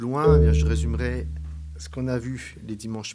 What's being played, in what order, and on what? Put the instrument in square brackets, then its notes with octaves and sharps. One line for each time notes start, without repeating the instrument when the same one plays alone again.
[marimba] D2 D#3 A4